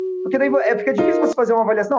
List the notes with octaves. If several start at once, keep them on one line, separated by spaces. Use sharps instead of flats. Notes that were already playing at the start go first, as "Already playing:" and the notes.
Already playing: F#4
G4
G4
G#4
D#4 F4 A4
A#4